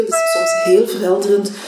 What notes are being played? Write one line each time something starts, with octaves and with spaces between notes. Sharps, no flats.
E5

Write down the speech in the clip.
Dat is soms heel verhelderend